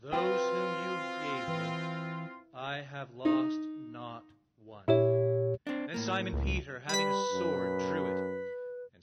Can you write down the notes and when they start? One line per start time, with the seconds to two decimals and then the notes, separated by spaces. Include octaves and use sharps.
0.13 C4 F4 F#4 B4 G5
1.48 E3
3.25 D#4
4.88 A#2 E4 G4 C#5
5.67 C4 D4
5.94 A2 A#3
6.33 C#2
6.89 G3 B4 B5 B6
7.32 F#2